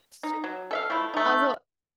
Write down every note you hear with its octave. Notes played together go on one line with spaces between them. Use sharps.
D#4
F#3
A4 E5 F5
F3 A3 E4
A3 D#4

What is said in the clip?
Also